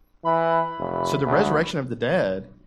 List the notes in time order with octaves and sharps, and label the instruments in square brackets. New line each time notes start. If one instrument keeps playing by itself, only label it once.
[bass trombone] E3 [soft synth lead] B5
[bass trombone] F1
D2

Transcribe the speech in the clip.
So the resurrection of the dead